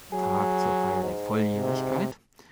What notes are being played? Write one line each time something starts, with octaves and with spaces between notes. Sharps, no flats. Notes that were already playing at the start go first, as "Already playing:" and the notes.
F#3 G#4
G#2
C3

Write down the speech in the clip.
Tag zur Feier der Volljährigkeit